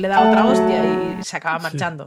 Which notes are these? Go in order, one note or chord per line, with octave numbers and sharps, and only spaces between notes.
A3 F#5 A5
F#3
F#3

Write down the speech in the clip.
le da otra hostia y se acaba marchando.